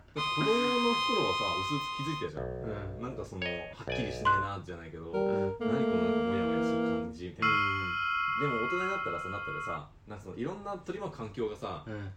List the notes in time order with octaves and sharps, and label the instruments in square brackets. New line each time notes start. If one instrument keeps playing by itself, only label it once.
[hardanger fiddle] C6 D#6
[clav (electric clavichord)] B1
C#5 D#5
B1 D5 G#5
[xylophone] C6 F#6
[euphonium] G3 [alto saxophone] A#4
[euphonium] A3 [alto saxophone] A#3
[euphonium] E3
[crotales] C#6 E6 F6 C7 D#7 F#7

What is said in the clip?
だって子供の頃はさ薄々気づいてたじゃん。うん。なんかそのはっきりしねえなじゃないけど、うん。何このなんかモヤモヤする感じみたういな、んでも大人になったらさなったらさなんかそのいろんな取り巻く環境がさ、うん。